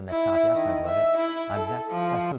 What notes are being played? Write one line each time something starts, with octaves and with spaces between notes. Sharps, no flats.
E4
D#3
E5
E4
A4
F3